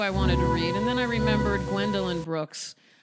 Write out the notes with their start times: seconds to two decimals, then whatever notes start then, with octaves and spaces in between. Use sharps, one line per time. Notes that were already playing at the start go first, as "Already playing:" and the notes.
0.13 C#2 B2 B4
1.10 C#2 B2 B4
1.59 B4